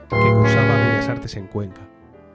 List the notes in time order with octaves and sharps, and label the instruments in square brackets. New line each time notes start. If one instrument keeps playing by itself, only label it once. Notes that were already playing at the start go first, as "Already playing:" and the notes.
[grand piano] D1 [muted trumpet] C6
[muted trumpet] C#4